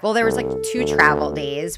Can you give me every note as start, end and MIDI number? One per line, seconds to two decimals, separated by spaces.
0.22 0.61 36
0.22 1.68 69
0.77 1.46 38